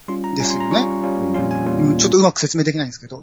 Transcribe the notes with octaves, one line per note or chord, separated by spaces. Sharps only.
G3 C#4 F4 C6
A#5
G3 C#4 F4 G#5
C6
A#5
G3 C#4 F4 C#6
G3 C#4 F4
A#2 G3 C#4 F4 C6
G#5
A#2 G3 C#4 F4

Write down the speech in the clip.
ですよね。うんうん、ちょっとうまく説明できないんですけど。